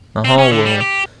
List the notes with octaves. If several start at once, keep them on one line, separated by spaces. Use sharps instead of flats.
C4
C#4
D3
G3
G4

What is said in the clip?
然后我